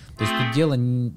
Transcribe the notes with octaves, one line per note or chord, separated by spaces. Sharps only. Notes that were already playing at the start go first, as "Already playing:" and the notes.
A3 C4 F4 G#4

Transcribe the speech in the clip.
То есть тут дело,